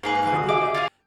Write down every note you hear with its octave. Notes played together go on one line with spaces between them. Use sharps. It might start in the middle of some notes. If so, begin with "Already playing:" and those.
G#2 A#3 G#4 B4
D2 F#4 D#6
G#4 D#5 E5 D6
F4 G#4 F5